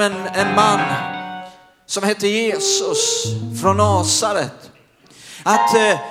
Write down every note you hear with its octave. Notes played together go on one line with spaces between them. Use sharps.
F#3
D3 F3 C4 G#4
D3 A#3 C4
G3 G4 B4 C#5
F#3
F#5
G4
A4
A#4
A2
A#3
G2
D#4
C5 F5 G#5 A#5